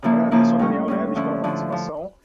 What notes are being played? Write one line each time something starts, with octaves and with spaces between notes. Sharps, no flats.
C#3 F3 A#3 E4
C#3 F3 A#3 E4
A2 G3 C#4
A2 G3 C#4
D3 F3 C#4 E4
D3 F3 C#4 E4
F3